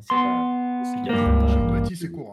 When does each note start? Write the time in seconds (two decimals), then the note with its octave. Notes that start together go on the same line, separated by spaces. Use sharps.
0.10 B3 C6
1.09 G2 A#3
1.25 C#2
1.58 A1